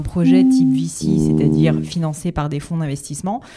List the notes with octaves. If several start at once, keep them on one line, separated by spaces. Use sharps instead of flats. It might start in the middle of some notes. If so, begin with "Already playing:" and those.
C4
D#2